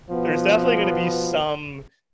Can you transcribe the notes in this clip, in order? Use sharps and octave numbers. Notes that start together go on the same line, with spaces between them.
B2 F3 B3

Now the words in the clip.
there's definitely going to be some